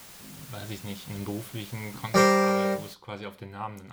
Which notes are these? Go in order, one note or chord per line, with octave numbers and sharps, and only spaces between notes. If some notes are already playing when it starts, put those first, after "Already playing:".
G3 A#4 C5